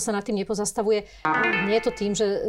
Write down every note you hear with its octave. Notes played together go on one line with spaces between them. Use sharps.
D#3
B3
F4
A4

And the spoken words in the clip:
sa nad tým nepozastavuje. Nie je to tým, že,